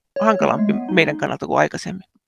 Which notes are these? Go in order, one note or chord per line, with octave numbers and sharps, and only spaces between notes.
C#5
A3
G#3
B3
D#4